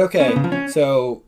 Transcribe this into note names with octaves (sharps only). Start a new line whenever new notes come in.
C#4
B3
C#3
F3
C#4